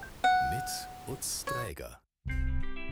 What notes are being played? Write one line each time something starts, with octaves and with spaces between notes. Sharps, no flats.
F#5
C#5